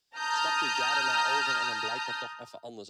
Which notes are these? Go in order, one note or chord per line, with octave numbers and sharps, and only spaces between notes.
A5 A#5 D#6 F6 G6